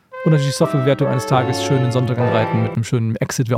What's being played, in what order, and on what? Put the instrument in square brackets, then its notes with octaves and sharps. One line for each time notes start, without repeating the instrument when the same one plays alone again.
[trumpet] C5
[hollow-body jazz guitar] G3 D#4 [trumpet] E5 [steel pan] D6
[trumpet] A4 [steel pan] C#5
[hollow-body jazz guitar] D#2 G#2 [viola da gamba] C#4 F4 [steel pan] F#4
[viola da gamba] E3 F3 G3 [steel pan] B4 D#5 G5 [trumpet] A5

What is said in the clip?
Und natürlich die Softwarebewertung eines Tages schön den Sonntag reiten mit einem schönen Exit wäre